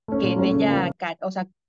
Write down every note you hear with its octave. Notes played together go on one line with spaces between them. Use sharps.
A3 C#4
A#2
A3 C#4
C#3
F3 A#3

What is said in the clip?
que en ella, o sea,